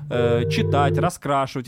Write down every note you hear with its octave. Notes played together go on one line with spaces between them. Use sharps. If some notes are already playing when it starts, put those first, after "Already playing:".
Already playing: D3
G2 G4 A#4
D#3
G2 F4 A4
G4
D#3
F4 A4